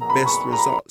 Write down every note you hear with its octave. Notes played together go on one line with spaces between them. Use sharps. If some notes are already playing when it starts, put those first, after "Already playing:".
Already playing: B1 B2 A#3 A#5
B5
C#6
A#5
B5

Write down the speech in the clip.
best result.